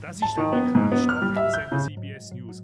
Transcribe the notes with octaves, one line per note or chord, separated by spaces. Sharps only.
A5
D#3
B3
G#2
B3
F6
G3
E5
G6
C#3